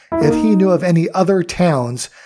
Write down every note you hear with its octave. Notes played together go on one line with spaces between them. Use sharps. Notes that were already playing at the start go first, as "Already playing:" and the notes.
E4
A#3
D#4